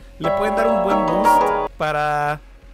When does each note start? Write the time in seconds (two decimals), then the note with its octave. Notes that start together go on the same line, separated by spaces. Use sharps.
0.24 G3 C#5 E5
0.47 G3
0.57 C#5 E5
0.68 A#3
0.90 D#3 C#5 E5
1.08 B4 D#5
1.13 G3
1.24 A#4 C#5
1.35 D#3
1.41 G#4 B4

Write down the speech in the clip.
le pueden dar un buen boost para